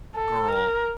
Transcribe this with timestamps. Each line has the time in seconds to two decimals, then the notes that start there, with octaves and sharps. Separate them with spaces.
0.15 A4
0.48 A#4